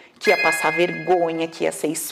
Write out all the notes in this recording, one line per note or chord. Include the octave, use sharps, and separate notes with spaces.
G#6 C7 D#7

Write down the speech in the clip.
que ia passar vergonha, que ia ser